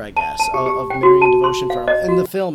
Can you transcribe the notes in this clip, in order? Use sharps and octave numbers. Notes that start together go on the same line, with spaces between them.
A5
A5
G4
G4
G5
F#4
A5
C6
F5
D#5
F#4